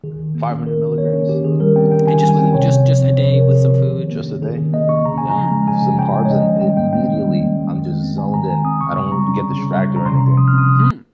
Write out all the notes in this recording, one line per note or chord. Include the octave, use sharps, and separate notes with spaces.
D#3 G#4
D#3
A#3
C#4
D#3 A#4
D#3
A#3 C#5
C#4
D#3 G4
D#3 G#4
G3 A#4
C4 G5
D#3 G5
D#3 G#5
G3 G#5
C4 G5
C3 C#5
C3
F3
C4
C#5
C3 C5
C3 A#4
F3 G#4
C4 G4
D#3
D#3
A#3
C#4
D#3 G#4
D#3
A#3 D#5
C#4 C#6
C#3 A#5
C#3 G#5
A#5
F3
G#3
C#3 G#5
C#3
F3 G5
G#3
C#5
C#4 D#5
D#3
G3 G5
A#3 G5
C#4 G5
D#3
G3
A#3
D#3
D#3
G#3
C4
D#3 G#5
D#3 A#5
G#3 G#5
C4 D#6
C#3 C#6
C#3
G3 A#5
C#4
C#3
C#3
G3
C#4
A#5
C3 C6
C3
F3 D#6
F6
C4
D#6
C3 D#6